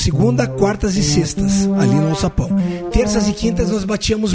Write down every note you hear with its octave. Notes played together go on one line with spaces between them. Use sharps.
C3
D3
G3
G3
F3
A#3
G#3
F3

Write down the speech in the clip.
segunda, quartas e sextas, ali no Alçapão. Terças e quintas nós batíamos